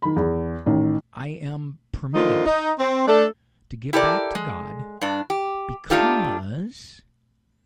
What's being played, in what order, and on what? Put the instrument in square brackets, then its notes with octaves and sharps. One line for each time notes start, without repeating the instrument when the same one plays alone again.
[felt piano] D#3 B5
E2
A1 D#3
[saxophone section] D3 D#3 F3 A#3 D#4 F4
D#4
C4
A3 D4 A4
[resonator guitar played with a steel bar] E4 G4 A4 A#4 D5
G#3
G2 D4
G4
A3 D4 D#4 F4 G4 A4